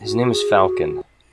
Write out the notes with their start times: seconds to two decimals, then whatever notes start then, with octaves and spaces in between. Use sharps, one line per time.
0.04 F#4
0.32 G#4
0.59 F#4